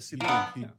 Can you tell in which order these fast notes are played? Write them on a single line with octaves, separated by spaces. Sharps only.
A#3 D3 B3